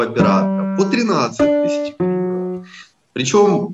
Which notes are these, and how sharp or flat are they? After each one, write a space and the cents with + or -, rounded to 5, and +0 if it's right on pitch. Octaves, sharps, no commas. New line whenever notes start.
G3 -25
D4 -5
F#3 -25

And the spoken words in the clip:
оператора по 13 тысяч гривен. Причем